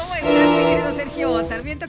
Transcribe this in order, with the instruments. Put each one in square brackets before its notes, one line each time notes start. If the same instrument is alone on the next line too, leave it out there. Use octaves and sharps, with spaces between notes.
[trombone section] E3 [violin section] D4 F4 A#4 E5
[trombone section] E3